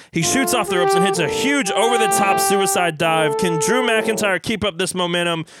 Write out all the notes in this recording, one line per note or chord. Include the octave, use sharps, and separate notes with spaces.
D3 A3 F4
G4
D3 G3 A#3 A4
G4
A2 F3 A3
D3 A3 A4
A2 G3 A#3